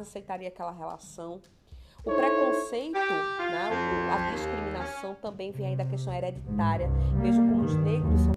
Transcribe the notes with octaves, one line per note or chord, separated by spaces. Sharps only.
D#4 E4 A4 C5 C#5
G4
F4
F2
D#2
C#4
C3
A1 G#2
C2 G2
G3 A#3
G2 D#3
D#2 F#3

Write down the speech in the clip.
aceitaria aquela relação. O preconceito, né, a discriminação também vem aí da questão hereditária. Vejam como os negros são